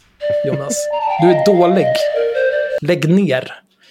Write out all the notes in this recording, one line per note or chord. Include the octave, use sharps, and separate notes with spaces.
D5
A#5
A5
G5
F5
D#5
F5
D5
D#5
D5
A#4
C5
D5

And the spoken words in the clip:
Jonas. Du är dålig. Lägg ner.